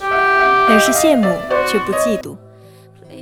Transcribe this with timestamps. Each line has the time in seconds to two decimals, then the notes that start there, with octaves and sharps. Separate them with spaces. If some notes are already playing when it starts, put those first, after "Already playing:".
Already playing: G4
0.11 E5 F#5
0.39 E5 F#5
0.67 D#5 F5
0.86 E5
0.95 D#5 F5
1.23 D5 E5
1.50 F#4 C5 D5
1.92 C#5 D#5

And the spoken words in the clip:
很是羡慕却不嫉妒。